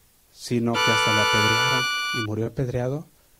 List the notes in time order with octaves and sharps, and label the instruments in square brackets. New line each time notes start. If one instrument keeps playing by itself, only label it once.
[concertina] A4 B4 F6 [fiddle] D6 F#6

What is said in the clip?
sino que hasta lo apedrearon y murió apedreado